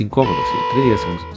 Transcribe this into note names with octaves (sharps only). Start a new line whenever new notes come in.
A4 B4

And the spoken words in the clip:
incómodo, sí. El 3DS es un